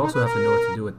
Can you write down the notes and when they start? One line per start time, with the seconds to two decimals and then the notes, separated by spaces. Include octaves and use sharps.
0.02 D#4
0.14 B4
0.25 A#4